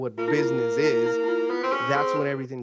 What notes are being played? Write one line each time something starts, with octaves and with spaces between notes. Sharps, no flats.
A#3 F4
E4
F4
E4
E4
E4
F4
B3 F4
C4
C#4 G4
C4 G#4
B4